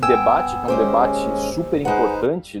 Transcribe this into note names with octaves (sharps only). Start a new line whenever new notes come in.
B3 G5 G#5 E6
D#2 G#3 C#4 G4 C5
G#3 D#4 B4 C5 F#5